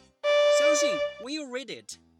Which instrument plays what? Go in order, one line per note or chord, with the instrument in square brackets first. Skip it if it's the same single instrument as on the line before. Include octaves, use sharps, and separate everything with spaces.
[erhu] D5